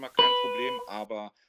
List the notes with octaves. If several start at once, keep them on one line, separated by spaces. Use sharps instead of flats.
B4